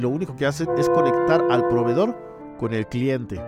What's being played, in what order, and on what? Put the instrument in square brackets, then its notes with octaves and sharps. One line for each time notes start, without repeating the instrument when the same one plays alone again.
[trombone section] F4 B4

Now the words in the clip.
lo único que hacen es conectar al proveedor con el cliente.